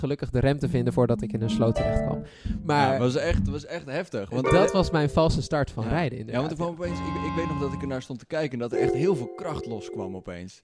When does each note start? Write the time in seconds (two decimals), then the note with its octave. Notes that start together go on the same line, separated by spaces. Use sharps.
0.62 F3 A#3
1.09 G#3
1.43 G3 A3 D#4
1.76 B1 D3 A3 D5 E5 G5
2.45 G#2 E3
3.30 D#1 G2
4.44 G4 A#4 C5 E5 D6
6.85 C2 F2 C#4 C5
8.73 F4 G4 A4 C5 F#5 C7